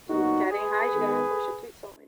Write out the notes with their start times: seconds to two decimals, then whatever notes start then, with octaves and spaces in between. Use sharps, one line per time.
0.09 A#2 F#3 B3 D#4 F#4
0.51 G#4 B4
0.94 D#3 G#3 B3